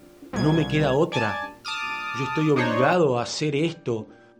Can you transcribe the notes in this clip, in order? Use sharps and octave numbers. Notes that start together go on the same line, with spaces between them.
C2 G#6
D5 G#5 A5
A5 D6 D#6 F6
D4 D#4 C5 C#5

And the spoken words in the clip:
no me queda otra, yo estoy obligado a hacer esto,